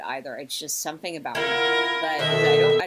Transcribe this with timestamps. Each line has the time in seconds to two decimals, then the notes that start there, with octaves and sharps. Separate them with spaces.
1.35 E4 F4 A#4 F#5
2.19 B2 D#3 A4 E5